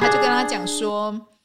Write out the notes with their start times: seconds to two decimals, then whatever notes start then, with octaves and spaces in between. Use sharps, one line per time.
0.01 D4 G#4